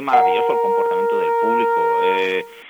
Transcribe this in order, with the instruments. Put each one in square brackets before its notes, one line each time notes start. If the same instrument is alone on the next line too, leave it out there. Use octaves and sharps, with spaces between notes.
[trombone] A#4 [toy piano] F#5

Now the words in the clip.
maravilloso el comportamiento del público. Eh,